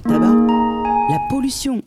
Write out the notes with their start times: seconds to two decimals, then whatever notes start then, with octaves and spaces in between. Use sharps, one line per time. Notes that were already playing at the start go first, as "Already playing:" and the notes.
0.05 A#3 D#4 G#4
0.49 A#5
0.85 G#5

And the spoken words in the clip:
tabac, la pollution